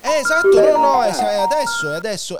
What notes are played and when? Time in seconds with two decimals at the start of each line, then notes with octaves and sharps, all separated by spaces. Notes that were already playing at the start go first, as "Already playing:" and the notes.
0.07 B5
0.25 F6
0.44 G4
0.57 D#5
0.75 A#5
0.94 F#5
1.19 F#5
1.39 A#5
1.67 F6